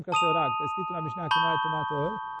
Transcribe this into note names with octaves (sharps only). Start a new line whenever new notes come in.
A5 D#6 D#7 F7
A5 B5 C#6 G6 G7